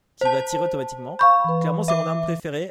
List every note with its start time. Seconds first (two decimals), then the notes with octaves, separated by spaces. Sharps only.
0.21 C5 A5
1.19 F5 B5 C#6 G6
1.44 E3 B4
1.88 E5 D6